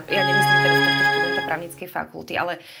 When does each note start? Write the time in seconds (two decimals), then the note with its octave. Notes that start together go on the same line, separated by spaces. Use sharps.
0.11 C#3 G#4 G#6